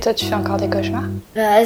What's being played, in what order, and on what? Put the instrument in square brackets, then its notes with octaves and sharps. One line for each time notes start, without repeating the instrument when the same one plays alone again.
[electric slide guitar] G2 F#4 [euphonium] E4